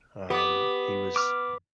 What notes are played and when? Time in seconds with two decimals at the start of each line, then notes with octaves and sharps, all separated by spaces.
0.30 B3 G4 D6
1.16 D6 F6